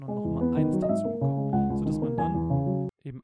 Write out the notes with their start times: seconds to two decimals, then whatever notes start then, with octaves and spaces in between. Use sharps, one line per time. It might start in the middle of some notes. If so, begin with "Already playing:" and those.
0.08 G#3
0.25 E2
0.41 B3
0.57 D#3
0.73 F#3
0.82 D#5
0.89 G#2 E5
1.05 A#3
1.21 C#3
1.37 G#3
1.53 C#2 F#5
1.70 C#2
1.86 D#3
2.02 A#3
2.17 E2 G#5
2.35 E2
2.50 C#3
2.66 F#3